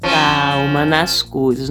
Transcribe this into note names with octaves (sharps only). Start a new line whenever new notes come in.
F3 C#4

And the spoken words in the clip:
calma nas coisas.